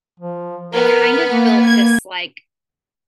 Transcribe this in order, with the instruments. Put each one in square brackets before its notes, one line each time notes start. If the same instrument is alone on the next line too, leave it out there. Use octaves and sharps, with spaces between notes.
[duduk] F3
[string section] B3 [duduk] A#4
[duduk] A#3
[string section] G#6